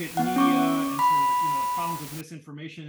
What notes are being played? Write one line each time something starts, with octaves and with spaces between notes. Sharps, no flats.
B3 F#5
C#4 C#6 D6
B5